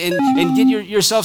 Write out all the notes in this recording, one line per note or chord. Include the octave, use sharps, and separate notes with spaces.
C#5
C#4
C4
C#4
C4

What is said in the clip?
and, and get your, yourself